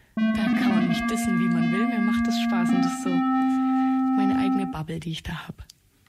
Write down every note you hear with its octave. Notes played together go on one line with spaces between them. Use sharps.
A3
A3
B3
A#3
B3
A3
A#3
A#3
A#3
C4
C4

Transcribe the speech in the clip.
Da kann man mich dissen, wie man will. Mir macht das Spaß und das ist so meine eigene Bubble, die ich da habe.